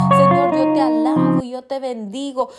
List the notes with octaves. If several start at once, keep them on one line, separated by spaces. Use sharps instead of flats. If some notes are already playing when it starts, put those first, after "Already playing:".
Already playing: F#2 C#3 F#3
C#5
F4
D#4
C#3 F3 C4